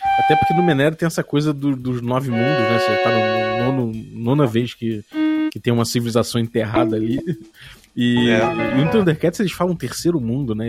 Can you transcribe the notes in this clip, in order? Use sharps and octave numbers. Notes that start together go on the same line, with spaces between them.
G5
F#4 C#5
D#4
E4
F1 A#1 G2 D4 A4
F#3 E5
E3 G#5 D6 D#6
D4 C#5
E2 A#2 G3
D1 G1 G#2 B4 F#5 D#7